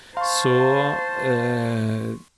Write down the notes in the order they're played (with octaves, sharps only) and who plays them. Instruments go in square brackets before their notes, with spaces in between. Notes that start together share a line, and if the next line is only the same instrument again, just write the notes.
[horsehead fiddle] C5 [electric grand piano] F5 [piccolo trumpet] A5 [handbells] C6 C#6